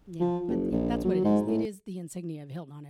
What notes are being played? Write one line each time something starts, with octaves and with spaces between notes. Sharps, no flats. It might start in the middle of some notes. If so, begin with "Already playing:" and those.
F3
F#1
A#1
F#3
G#2
A2